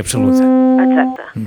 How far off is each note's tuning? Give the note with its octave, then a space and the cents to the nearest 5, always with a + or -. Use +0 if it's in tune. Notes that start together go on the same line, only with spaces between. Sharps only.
C4 -25